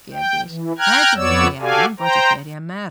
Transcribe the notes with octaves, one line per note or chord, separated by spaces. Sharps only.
G5
E3
G5 A#5 F6 F#6 G#6
F2 B3 C#5 D5 E6
F#4 G4 A4 D5 F5 G#5
C5 G5 A#5